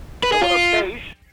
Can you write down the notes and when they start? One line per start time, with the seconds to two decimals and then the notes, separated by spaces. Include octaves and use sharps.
0.23 B4
0.32 G#4
0.42 F4